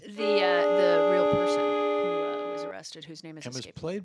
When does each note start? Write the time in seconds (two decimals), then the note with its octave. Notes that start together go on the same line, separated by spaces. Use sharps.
0.18 D4 G#4